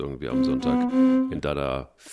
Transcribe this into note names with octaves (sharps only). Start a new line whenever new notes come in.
C4
B3
C4